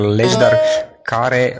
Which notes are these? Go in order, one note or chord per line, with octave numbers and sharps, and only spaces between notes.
F#3
A3
D#4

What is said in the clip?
îl legi, dar care,